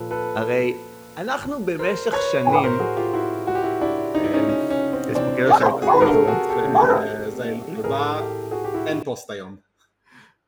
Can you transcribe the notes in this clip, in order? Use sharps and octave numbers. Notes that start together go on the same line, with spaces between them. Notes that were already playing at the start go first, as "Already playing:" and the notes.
Already playing: A#2 F3 A4 B4
A4 B4
A#4 C5
B4 C#5
A2 E3
A#4 C5
F#4 G#4
F4 G4
E4 F#4
F#4
G4
E4 F#4
D4 E4
D#4
E4
C#4 D#4
C#4
C#4
C4
C3 E3 C4 D4
F#4 G#4
A#4
G4 A4
A4
F#4 G#4
G4 A4
A2 E3 G#4 A#4
G4 A4
F#4 G#4
G4
E4 F#4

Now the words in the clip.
הרי אנחנו במשך שנים, אה, יש פה כאלה ש... אה, זה אין פוסט היום.